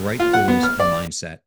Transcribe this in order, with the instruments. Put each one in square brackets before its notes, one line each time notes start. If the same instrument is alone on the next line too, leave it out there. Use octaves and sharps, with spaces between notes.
[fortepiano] F4
F#5
B3
F6
D5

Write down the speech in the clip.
right tools and mindset.